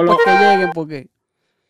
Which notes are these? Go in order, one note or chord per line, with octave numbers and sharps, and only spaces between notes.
C6
A#4
G5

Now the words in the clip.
después lo- que lleguen porque.